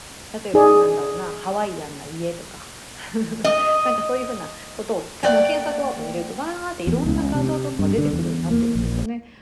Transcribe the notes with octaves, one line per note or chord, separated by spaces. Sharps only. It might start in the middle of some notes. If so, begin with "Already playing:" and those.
D#4 G#4 D5
D#5
A3 A#3 D5 F#5 G5
E2
C#2
C3
G2
D3
E2
A#3
A#1